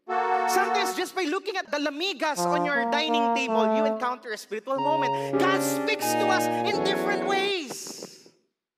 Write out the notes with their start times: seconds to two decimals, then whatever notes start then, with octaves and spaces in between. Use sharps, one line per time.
0.09 A#3 F#4 A4
2.38 F3
2.75 A#3
3.09 A#3
3.49 A3
4.78 C#3 A#5
5.33 C#4 D4 G4 G#4 C5
6.02 A#2 D#4 G#5
6.73 E2 E3 F#3 C#4 A4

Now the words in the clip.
Sometimes just by looking at the lamigas on your dining table, you encounter a spiritual moment. God speaks to us in different ways.